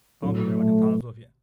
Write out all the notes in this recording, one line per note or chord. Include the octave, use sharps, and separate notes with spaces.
A2 F#3 A3
A3